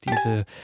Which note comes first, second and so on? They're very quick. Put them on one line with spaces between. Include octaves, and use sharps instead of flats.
G4 A5 G#5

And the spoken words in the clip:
diese